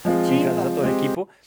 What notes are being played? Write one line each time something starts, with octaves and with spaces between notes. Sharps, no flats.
F3 G#3 C4 F4
G#3 C4 G4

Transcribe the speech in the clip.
y gracias a todo el equipo.